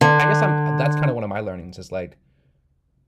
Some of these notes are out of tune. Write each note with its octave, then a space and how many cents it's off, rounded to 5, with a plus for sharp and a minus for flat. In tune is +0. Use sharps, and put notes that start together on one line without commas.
D3 +25